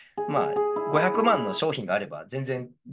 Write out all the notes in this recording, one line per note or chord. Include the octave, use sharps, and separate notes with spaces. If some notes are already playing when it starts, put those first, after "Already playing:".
G#4
G#4
G#4
E4
E4
E4
E4